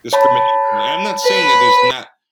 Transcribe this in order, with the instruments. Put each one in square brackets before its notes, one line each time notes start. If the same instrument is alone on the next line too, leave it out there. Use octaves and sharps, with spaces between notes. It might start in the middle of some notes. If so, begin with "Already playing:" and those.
[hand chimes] C#5 A5 B5
[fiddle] B4